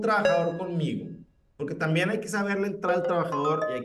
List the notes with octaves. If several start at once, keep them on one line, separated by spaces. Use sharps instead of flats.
C#5
C5
C5
C6
D#6
D#5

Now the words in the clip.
trabajador conmigo, porque también hay que saberle entrar al trabajador y hay